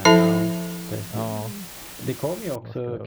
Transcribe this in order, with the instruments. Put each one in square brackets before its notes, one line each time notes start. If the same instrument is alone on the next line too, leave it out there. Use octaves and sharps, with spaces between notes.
[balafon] F3 E4 A4 E5 A5